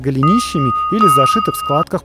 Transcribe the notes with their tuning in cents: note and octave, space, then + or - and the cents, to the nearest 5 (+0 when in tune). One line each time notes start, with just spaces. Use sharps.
D#6 -10
D#6 +20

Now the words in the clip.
голенищами или зашиты в складках